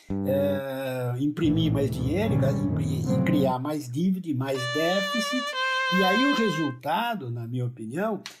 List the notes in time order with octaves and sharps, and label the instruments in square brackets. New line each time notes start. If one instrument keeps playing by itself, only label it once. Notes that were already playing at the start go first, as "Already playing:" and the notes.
[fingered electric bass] G2
[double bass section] A#1 A2 E3
D2 G#2
G#1 B2 D3 G3 C#4
A#1 F#2 A2 D#3
F1 A2 C#3 F3 F#3 C4
[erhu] D5
C5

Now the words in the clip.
é, imprimir mais dinheiro e criar mais dívida e mais déficit, e aí o resultado, na minha opinião,